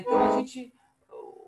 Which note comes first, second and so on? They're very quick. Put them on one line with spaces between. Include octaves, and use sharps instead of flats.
B4 C4 D#4 G#3 A3